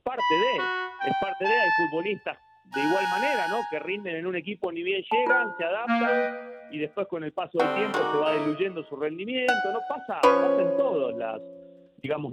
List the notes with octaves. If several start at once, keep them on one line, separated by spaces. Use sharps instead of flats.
B5
F#4
G5
A5
G#5 A#5 F#6
A5
F4 C5
A#3
B4 D#5 G5
D3 G3 C4 F#4
G#3 A#3 D#4 F#4 A#4 D6
C#3 A3 E4 D#5
F#5
F3 C#4 B4 C#5